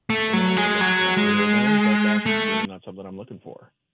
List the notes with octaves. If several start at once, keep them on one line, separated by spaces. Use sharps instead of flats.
A3
F#3
G#3
F#3
G#3
A3